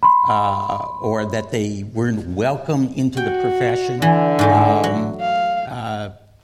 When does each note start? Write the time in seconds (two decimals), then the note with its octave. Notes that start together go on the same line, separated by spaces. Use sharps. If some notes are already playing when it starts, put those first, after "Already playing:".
0.03 B5 C6
3.17 F#4 G5
4.02 D3 E3
4.39 G#2 G#3 A3
4.84 F#3
5.20 F5